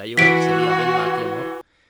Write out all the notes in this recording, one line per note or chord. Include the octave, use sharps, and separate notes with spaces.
E3 F#4 B6 D7